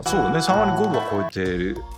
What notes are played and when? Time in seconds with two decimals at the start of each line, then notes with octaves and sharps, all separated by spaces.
0.06 E3 F#4
0.49 A2 F#4
0.94 A3 E4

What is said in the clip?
そうね。3割5分は超えて